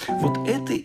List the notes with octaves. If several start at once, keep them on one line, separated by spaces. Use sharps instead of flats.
F#3 G5
C3 B5